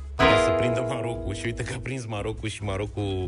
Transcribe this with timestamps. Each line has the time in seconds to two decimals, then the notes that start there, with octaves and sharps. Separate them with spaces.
0.19 B3 E4 F4 G#4 A#4 B4